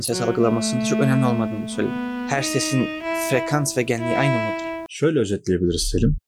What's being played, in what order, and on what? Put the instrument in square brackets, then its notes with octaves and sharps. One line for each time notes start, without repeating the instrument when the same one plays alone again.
[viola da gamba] F#3
A3
B3
D#4
E4
E4